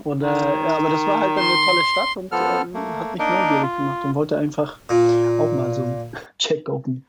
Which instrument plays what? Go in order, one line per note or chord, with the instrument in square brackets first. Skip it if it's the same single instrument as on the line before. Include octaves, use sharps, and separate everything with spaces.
[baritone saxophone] D#3
[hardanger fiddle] C6
[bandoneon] F3 B3 A4 F6
A3 A#3
A#3 D4 D#4 A#4
F4
[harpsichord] A#2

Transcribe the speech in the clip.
Oder, ja, aber das war halt eine tolle Stadt und ähm, hat mich neugierig gemacht und wollte einfach auch mal so ein Check open.